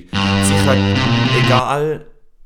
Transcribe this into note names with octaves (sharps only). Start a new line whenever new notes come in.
G2
C3
A#2
C3
A#2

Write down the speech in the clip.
Die Sicherheit, egal